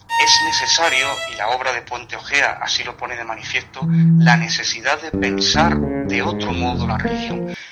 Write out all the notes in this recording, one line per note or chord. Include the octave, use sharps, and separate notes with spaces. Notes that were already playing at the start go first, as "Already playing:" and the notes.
A#5
E5
E3
G2
D2
C#3
G2
G#2
F2
F1
A#3
F3